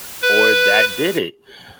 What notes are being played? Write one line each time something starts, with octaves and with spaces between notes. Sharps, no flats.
B4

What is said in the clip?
or that did it.